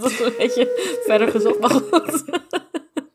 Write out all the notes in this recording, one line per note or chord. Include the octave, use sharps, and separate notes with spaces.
A#4
B4
A#4
G#4
G#4